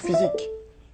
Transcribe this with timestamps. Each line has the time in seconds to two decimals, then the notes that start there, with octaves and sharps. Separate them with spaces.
0.03 F4
0.14 E5
0.24 D5
0.34 A4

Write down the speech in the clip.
physique.